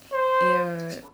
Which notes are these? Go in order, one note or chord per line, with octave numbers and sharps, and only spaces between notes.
C5